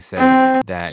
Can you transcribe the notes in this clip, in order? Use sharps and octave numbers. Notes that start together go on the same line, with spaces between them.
C4